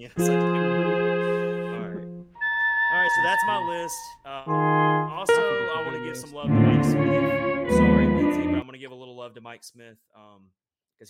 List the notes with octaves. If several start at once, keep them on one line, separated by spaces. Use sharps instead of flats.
F3 F4 G#4 C5
A#5 A6
D#3 F4 G#4 C6
A#4
D#2 A2 D3 C4 C#4 F4
C#4 F4 C#5
D#2 F3 G#3 B3 B4
F2 D4 D#4